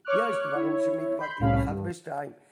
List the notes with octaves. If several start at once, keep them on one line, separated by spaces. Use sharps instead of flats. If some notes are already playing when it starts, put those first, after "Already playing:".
C#5 C#6 D6 F6 F#6
E4 C#5
B5 C6 G6
C2 A2 C#4 F5 B5
G2